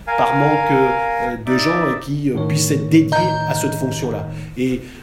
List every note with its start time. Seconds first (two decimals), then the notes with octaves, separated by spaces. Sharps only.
0.07 A#4 F5 G#5
1.46 D#4 D5 E5 D6
2.35 A2 D#3 C#5
3.12 D#5 A#5 G6